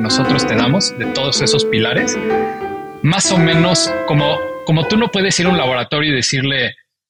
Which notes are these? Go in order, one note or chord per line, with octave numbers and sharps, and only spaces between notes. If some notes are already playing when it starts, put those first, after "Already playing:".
Already playing: F#4
C4
B3
B3
B3
B3
A3
B3
A3
G4
G4
E4
F#4
E4
C5
C5
C5
B4
G4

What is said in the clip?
nosotros te damos de todos esos pilares, más o menos como, como tú no puedes ir a un laboratorio y decirle,